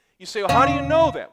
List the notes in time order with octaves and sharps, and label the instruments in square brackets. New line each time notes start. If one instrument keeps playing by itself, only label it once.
[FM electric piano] E2 B2 D3 [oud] C#4 [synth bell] F5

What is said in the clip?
You say, well, how do you know that?